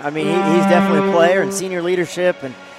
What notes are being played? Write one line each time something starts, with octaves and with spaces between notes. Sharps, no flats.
G3